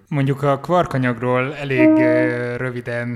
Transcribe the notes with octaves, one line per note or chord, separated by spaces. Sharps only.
D#4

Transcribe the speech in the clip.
Mondjuk a kvarkanyagról elég röviden,